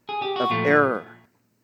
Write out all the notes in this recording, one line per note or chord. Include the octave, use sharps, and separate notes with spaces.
G#4
G4
F#4
A#2 F3 A3 F4